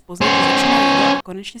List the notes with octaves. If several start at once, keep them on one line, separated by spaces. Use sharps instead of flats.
C#4 C5